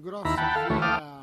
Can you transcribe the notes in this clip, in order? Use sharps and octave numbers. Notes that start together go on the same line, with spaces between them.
D#2 E4 A#5 B5
F#5 G5 A5 B5
A4 F5
D2 E3 A3 C#5
F5 G5 A5 D6 D#6 F6